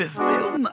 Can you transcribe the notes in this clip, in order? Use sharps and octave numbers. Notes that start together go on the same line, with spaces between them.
G#3 B3 D4 F#4